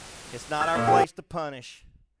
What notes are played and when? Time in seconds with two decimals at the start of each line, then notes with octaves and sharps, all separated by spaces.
0.61 E6 G#6
0.75 A#2
0.87 A#3 G4 G#4